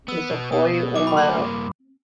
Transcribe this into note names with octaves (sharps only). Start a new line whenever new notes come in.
B3 E6
B2
B2 D#6
B2
F#3 D6
B5
A#3 C6
G2